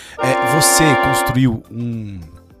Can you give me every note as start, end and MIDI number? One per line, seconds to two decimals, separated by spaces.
0.20 1.30 60
0.20 1.30 61
0.20 1.30 65
0.20 1.30 70
0.20 1.30 74